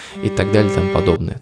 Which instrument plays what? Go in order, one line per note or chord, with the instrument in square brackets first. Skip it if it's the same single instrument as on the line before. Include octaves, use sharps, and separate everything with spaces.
[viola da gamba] G3